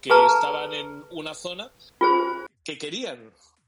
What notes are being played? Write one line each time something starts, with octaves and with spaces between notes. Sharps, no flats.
G#4 A4 B4 A5 A#5
F4 G#4 C5